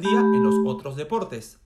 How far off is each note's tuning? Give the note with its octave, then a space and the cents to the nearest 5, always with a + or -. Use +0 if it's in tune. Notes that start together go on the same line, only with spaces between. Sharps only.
A3 -35 G4 +0 B5 +0